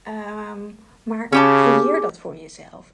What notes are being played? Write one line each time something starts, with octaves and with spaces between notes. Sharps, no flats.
C#3 C#4 G4 G#4 A5 D6